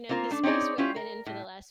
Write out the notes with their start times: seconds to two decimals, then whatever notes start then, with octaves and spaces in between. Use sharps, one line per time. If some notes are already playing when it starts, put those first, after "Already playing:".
0.09 A#3 C4 F4 A#4
0.31 A3 D4
0.43 C4 C#4 D#4 G#4 D5
0.78 C#4 E4 F4 G4
0.96 A#4
1.26 A2